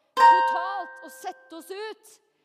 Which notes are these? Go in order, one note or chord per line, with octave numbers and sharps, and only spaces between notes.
C5 A#5